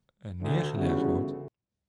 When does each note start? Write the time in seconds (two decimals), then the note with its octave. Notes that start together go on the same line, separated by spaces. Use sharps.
0.42 D2
0.74 G1 E2 C#3 A3 E4 F#4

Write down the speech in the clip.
eh, neergelegd wordt.